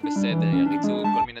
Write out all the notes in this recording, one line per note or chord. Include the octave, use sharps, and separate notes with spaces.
D4
G3
E3
C#4
D4
G#3
A5